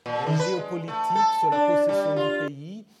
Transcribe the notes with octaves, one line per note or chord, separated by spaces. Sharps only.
A#2
D#3
B4
G#3
A3
A4
D4
G3
F4